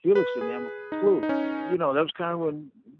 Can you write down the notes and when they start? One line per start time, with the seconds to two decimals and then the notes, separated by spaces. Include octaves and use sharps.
0.15 B4
0.41 G#4
0.92 D#4
1.23 D#4
1.29 C#4